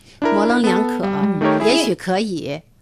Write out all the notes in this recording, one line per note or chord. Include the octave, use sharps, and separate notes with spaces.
D4 E4 A#4
B3 A4
G3
D#3 A3 D#4 G4 A#4 C#5
E4 G#4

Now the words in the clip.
模棱两可，嗯，也许可以，诶